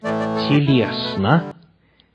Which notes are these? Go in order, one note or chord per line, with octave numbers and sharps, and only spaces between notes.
A2 E3 A3 D5
D5
A4
G4
B2 A3 E4
D4
B4
A4
D3 G3 G4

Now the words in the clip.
телесно,